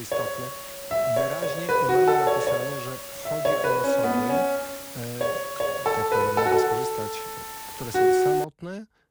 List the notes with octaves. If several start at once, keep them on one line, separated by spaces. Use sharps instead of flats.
C#5
E5
C#5
C#5
B4
F#4
A4
C#5
C#5
E5
C#5
B4
C#4
B3
C#4
C#5
C#5
A4
B4
A4
F#4
A4
F#4